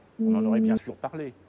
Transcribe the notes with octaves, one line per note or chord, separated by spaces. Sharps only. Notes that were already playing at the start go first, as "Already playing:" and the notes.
A3